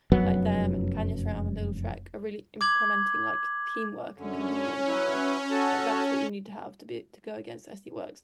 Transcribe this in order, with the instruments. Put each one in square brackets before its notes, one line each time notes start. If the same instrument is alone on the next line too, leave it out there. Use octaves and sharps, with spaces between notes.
[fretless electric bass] F1 F#2 F#3 B3
[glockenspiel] D6 G#6 F#7
[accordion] F#2 D3 [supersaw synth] C#4
[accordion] F#3 E4 B4
F#4 A4 A5